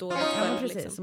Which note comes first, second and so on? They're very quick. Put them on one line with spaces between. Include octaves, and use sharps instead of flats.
F4 C#4 D#4